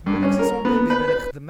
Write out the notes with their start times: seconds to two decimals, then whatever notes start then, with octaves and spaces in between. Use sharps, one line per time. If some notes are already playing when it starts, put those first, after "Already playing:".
0.06 G2
0.23 C#4
0.39 A#4
0.65 B3
0.90 B4
1.08 B4